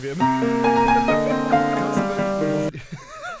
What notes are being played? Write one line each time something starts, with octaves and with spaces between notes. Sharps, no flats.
C3 A#5
A#3
A#3 G#5
A#5
A#3 G#5
D3 D#5
C4
D3 F5
G#3
G3
G3
D#3